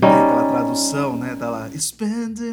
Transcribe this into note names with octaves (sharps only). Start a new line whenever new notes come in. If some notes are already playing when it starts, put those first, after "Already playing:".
G3 C#4 D#4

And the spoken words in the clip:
tem aquela tradução, né? Tá lá, spending